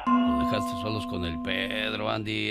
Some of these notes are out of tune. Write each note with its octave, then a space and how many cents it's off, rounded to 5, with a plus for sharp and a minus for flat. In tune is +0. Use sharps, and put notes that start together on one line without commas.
B3 +0 C6 +0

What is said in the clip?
los dejaste solos con el Pedro, Andy.